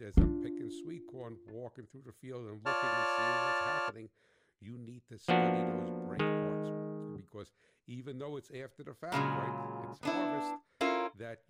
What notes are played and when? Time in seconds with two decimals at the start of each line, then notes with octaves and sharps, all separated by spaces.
0.17 D4 F4
2.66 F4 C#5 D5 A5 F6
5.28 F3 A#3 B3 D4 F#4
6.19 D#3 G#3
9.12 A#2 C#3 F#3 G#3
10.03 B3 D4 E4
10.81 C#4 E4 F4 A#4